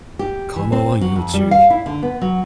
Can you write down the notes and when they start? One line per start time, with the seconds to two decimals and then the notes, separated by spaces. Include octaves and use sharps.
0.19 G4
0.56 E3
0.72 C4
1.01 F#3
1.16 F2
1.34 G3
1.51 F5
1.70 E4
1.86 D3
2.03 B3
2.21 F#3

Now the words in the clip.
構わんよ注意。